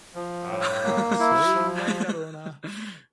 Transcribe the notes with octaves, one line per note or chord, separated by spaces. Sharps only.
F3
A2
A#3
E4
F3